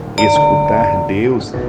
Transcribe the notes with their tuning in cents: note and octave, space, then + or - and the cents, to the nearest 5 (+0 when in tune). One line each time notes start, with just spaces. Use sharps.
D5 +0 A#5 -35